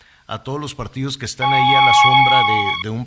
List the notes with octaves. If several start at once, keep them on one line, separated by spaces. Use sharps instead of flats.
G#5 C#6